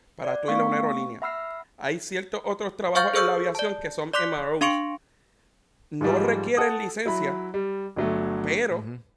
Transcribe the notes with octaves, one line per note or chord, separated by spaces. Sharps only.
D5 F#5
A3 B3 C#4 F5 C#6
E5 F#5 B5 E6 F6 C7
C5 F5 C#6 F6 G6 A6
G#4 A4 C5 C#6 E6 G6
D5 A5
D5 C6 D6 F#6 B6
D4 F5 C6 C#6 C#7 D7
G#2 F3 G3
A4 F#5 D#6
F#3 E4 B5
G3
G1 F#3 A3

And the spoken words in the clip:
para tú ir a una aerolínea. Hay ciertos otros trabajos en la aviación que son MROs. No requieren licencia, pero